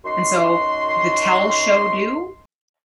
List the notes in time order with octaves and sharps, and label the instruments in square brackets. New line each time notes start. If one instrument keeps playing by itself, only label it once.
[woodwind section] F#2 D#4 F#4 C6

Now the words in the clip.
And so the tell, show, do